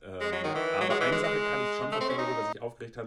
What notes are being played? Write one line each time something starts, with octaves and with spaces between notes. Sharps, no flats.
G#3
F#3
D#3
E3
F#3
G#3
E3
G#3
G#3
A3
C4
C#4
D#4